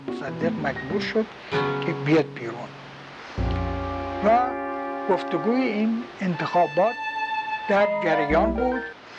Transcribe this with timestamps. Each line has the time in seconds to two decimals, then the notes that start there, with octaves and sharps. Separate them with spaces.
0.08 F#4
0.27 E3
0.41 A2
0.57 D#2
0.76 A#6
0.90 C2
1.52 C#3 F#3 B3 C#4
3.38 A#1 F2 C#4 F4 G4
6.35 A5
7.80 G#3 D#5 A#5 B5 C7
8.12 D5 F5 F#5 B5 A6
8.30 B1 G3 E4 E5
8.55 A#4 G5
8.72 G6 A6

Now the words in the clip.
مصدق مجبور شد که بیاد بیرون. و گفتگوی این انتخابات در جریان بود